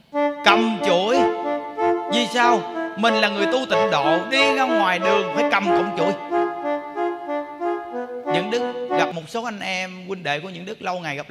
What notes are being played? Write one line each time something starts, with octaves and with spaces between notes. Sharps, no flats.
D4
F4 A4
D4
F4 A4
D4
F4 A4
D4
F4 A4
E4
A4 C#5 E5
E4
A4 C#5 E5
E4
A4 C#5 E5
E4
A4 C#5 E5
D4
F4 G#4
D4
F4 G#4
D4
F4 G#4
D4
F4 G#4
B3
D4 F#4
B3
D4 F#4